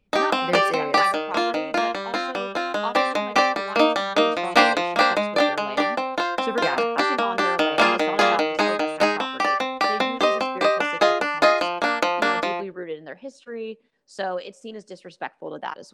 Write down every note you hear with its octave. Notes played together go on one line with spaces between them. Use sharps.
D#4 G4
C4
G4 D5
C4
G4 D5
D#3
A#3 F4
D#3
A#3 F4
G3
C4 F4
G3
C4 F4
G#3
C4 G4 D5
G#3
C4 G4 D5
G3
A#3 D#4
G3
A#3 D#4
F3
A#3 D4 G4 C5
F3
A#3 D4 G4 C5
G#3
D4 G4 D5
G#3
D4 G4 D5
C4
F4 C5
C4
F4 C5
A#3
D4 G4
A#3
D4 G4
D#3
G3 A#3 F4 G#4
D#3
G3 A#3 F4 G#4
D#3
G#3 D#4 G#4
D#3
G#3 D#4 G#4
C4
G4 D5
C4
G4 D5
C4
G4 C5 D#5
C4
G4 C5 D#5
D4
F4 G#4 D#5
D4
F4 G#4 D#5
F3
A#3 D4
F3
A#3 D4
F3